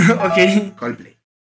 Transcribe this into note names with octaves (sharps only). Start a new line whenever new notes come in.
G#5
D6
E5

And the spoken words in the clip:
ok. Coldplay.